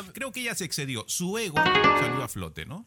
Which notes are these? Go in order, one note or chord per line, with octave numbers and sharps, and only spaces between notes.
D#4
F#4
G#4
D4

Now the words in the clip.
Creo que ella se excedió. Su ego salió a flote, ¿no?